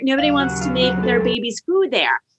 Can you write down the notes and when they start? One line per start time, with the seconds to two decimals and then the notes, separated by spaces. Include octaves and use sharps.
0.18 D#2 C#3 F#3 F5
0.40 F#4
0.61 F4
0.82 F#4
1.03 A4